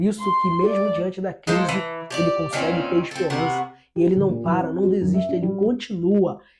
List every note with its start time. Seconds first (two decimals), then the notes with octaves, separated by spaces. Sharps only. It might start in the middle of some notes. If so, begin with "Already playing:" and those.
0.20 C6
0.66 D5
1.47 G#3 A#3 A4 C5
1.69 E3
2.10 G4 C#5 D5
2.53 A#2 D#3 C4 C#4
3.11 C4 A4
3.30 C3 B3 F#4 A#4
3.96 G4
4.17 D3
4.29 A#2
4.45 E3
4.60 C4
4.83 F#4
5.01 F#2
5.14 E5
5.29 D4
5.43 G3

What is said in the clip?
isso que mesmo diante da crise, ele consegue ter esperança. E ele não para, não desiste, ele continua.